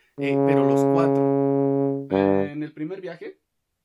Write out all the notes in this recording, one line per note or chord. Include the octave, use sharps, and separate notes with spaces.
C#3
G2